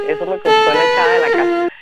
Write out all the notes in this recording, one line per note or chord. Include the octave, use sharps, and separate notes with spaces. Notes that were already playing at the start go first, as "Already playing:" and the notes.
Already playing: G#4
A4
B4
A#4
F4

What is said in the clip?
eso me costó la echada de la casa.